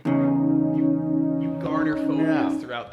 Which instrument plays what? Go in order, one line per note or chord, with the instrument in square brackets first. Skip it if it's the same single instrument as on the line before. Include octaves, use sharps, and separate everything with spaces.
[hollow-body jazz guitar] E2 C#3 [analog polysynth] C#4 D#4